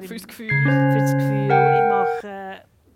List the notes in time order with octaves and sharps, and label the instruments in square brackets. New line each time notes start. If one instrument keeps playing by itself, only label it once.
[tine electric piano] C#3 G#6 C7
[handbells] C#4 C5
A#4 F#5 G5